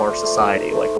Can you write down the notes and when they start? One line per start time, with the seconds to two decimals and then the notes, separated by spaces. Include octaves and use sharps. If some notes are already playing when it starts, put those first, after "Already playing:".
Already playing: F4 C5 D5
0.08 A3
0.24 A3
0.40 D#4
0.57 D#4
0.73 A3